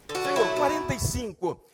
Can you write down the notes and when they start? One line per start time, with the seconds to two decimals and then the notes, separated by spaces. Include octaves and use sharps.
0.09 D3
0.15 F#4
0.24 F#3
0.36 A3 E4
0.56 B2 E4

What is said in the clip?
Senhor, 45.